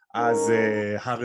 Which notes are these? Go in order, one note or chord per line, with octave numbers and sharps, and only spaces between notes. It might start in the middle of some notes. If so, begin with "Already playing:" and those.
C#2 C#4 D#4 A#4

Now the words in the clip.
אז הארי